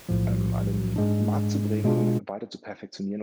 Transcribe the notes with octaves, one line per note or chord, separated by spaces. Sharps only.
B1 A2 F3
G#2 G#3 D4
B2 G#3 D4 F4